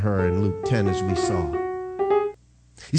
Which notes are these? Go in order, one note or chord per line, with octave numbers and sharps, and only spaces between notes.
A4
G4
F#4
F4
F#4
F4
F#4
F4
F#4
G4
G#4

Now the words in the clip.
her in Luke 10, as we saw. You